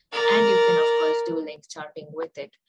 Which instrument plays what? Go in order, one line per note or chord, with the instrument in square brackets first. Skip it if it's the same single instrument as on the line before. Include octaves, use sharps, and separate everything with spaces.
[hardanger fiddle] A#4 D5